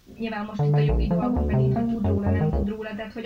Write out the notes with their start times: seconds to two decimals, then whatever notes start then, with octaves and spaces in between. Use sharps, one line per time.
0.59 D3
0.74 D3
0.89 A#1
1.11 F3
1.22 B3
1.36 D2
1.54 C3
1.76 A#3
2.04 F#2
2.26 F#2
2.41 D#3
2.53 C#2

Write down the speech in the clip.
Nyilván most itt a jogi dolgok megint, hogy tud róla, nem tud róla, tehát hogy